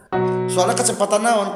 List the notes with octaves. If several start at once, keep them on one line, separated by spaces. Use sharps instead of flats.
B2 F#3 F#4